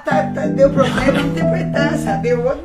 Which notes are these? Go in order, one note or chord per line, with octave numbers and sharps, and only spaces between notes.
G1 G5
G2 E3
G1
G2 E3
E1 E5
D#2 D#3 E5
E1 G5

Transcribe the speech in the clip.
tá, tá, deu problema, não tem importância. Deu outro,